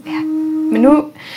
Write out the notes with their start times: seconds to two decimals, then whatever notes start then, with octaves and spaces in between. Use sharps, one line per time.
0.04 D#4